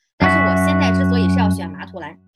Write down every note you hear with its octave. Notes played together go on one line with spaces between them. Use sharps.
F#2 F#4 E5